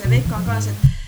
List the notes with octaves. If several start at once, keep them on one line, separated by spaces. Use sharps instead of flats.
B2
D3
E3
F3
G#2